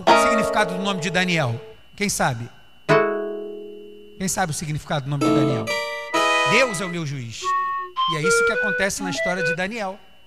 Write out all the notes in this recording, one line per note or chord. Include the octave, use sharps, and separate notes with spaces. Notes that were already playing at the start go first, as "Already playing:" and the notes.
A3 C#4 A#4 D#5
G#3 E4 F#4 A4 F#5
A1 D#4 A4
D5
A#4 D5 B6
E4 G#4 B4 D#5
F#4
C6
A#4
B4
C#4
E5
B4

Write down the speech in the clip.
o significado do nome de Daniel? Quem sabe? Quem sabe o significado do nome de Daniel? Deus é o meu juiz. E é isso que acontece na história de Daniel.